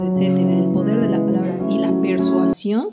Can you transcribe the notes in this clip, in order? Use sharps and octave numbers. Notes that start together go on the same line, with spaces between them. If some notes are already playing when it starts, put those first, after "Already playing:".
Already playing: F#3
C#3
E3 B3
C#3 G#3
E3
B3
F#3
A3 C#4 E4
F#3
A3 C#4 E4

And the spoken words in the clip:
etcétera, el poder de la palabra y la persuasión